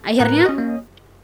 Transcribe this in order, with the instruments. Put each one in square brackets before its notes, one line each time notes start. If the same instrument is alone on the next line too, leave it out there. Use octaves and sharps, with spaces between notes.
[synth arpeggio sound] A2 B4 [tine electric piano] A#4 A#5 F#6
[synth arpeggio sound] C#4 D#5
[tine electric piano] A#3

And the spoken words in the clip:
Akhirnya